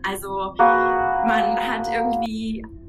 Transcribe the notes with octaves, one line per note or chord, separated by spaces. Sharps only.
A#3 F#4 G#4 B4